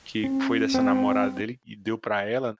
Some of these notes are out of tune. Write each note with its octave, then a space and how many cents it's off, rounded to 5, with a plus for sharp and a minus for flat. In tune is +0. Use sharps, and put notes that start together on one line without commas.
C4 +45
C4 -20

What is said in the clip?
que foi dessa namorada dele e deu para ela.